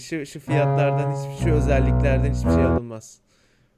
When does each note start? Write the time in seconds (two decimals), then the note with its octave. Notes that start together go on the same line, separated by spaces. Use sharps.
0.47 C#3
1.39 B1
2.44 E2